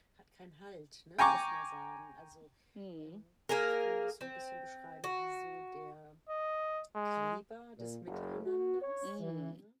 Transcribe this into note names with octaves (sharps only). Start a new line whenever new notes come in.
G5 G#5 A#5 C#6 D6
A#3 G#4 A#4
C4
F#4
D#5
G#3
A#2
F#1
F#4
C#5
E3